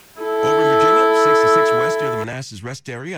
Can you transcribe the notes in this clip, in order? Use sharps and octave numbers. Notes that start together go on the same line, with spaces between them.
E4 A4